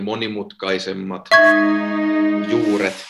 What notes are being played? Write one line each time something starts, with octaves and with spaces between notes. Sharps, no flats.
G#3 D#4 E5 C#6 G#6